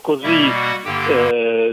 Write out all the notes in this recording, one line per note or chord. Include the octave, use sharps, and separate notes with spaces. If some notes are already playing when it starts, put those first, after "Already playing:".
B2 G3 A#3 E4 E5
F#4 F#5
G2 D3 A#3 G4 G5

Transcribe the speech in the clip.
così eh,